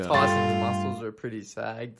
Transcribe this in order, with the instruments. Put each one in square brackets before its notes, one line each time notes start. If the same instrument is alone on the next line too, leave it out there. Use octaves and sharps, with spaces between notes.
[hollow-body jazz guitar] G2 [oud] A3 [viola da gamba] F4 [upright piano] G5 C6 A6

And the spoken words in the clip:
yeah. Tyson's muscles are pretty sagged.